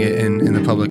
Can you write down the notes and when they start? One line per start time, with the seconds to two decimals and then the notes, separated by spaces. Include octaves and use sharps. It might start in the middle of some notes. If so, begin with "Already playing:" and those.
Already playing: A#2 G3 A4
0.41 F#2 D#3 G3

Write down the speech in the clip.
it in, in the public